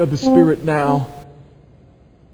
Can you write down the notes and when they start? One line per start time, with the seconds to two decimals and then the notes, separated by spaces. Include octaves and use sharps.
0.23 C4
0.86 C4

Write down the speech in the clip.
of the Spirit now